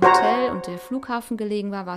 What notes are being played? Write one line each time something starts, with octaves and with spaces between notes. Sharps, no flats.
F#4 C5 C#5 A#5